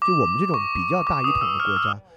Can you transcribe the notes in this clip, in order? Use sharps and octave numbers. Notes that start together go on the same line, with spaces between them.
D6
C#6
D6
D#6
E6
F6
E6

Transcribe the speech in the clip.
就我们这种比较大一统的国家，